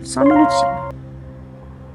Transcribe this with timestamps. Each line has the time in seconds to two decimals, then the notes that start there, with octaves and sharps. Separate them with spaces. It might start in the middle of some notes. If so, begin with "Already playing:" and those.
0.21 C#5
0.26 C6
0.31 F5
0.36 A#5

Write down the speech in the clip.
Só um minutinho.